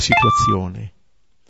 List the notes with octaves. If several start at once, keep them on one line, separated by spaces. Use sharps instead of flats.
F5
A5
D6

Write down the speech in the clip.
situazione.